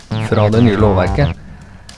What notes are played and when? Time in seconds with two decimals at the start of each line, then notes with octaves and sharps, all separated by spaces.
0.11 A2
0.33 G#2
0.55 G2
1.21 E2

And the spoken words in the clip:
fra det nye lovverket.